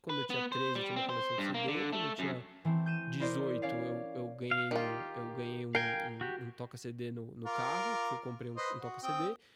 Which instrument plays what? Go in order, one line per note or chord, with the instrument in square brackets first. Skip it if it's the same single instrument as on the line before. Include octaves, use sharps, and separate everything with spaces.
[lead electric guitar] B4
B3
C5
G3
C4
C5
G2
A#3
D3
A3
F#2
[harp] E3 A3 C4
G6 D#7 E7
E4 A#4 C5 D5 D#5
C#4 C#5 D5 F5
[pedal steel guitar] F5
[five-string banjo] D#3 F4 [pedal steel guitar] G4
[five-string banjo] A#4 [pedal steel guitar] F5 G5 G#5
[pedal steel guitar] F#4 G4
[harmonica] F4 A#4 D6
B4 C5 D#5
F#4
C4 G5 D#6